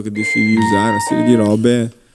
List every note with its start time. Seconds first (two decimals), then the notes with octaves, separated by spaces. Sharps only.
0.18 C7
0.60 A#5
1.10 D#4